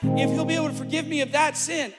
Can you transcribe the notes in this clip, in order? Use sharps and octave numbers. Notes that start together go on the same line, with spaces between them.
A#2 D#3 G#3 C4